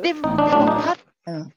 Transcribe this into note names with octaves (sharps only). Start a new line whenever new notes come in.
A1 D#4
D4
A2 F#3 A3 D4
D#4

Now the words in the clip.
でも、でも、パッ、うん。